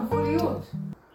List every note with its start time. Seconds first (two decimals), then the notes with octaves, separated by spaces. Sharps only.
0.11 G1 G2 D#3 G3 A#4
0.73 D#3 G3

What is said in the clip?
בגבוליות.